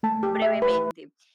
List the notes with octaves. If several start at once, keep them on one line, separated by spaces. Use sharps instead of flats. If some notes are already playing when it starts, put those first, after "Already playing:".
A3 A5
G4
E5
B4